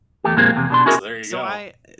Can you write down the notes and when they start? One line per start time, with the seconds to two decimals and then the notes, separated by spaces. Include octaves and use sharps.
0.24 E2 A3 G4
0.36 F2 A#2 G#3 A#3 C4
0.56 E2 C3
0.70 B2 D4 C6
0.86 C#4 E4 F#4 G#4 A#4 D#5